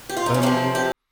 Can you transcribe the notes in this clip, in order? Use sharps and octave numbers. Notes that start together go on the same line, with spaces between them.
G4
F4
D#4
C#4
F2 C3 F3 C4
G4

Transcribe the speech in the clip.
Ähm,